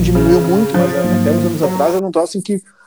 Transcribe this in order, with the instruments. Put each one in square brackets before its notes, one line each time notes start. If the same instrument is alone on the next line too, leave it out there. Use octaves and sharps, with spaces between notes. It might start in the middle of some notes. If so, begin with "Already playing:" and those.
Already playing: [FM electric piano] A#1 A#2 F#3
[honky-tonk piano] C#3
C#3
F3
[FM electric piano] G#2 F#3 A#3 D#4
[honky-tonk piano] F#3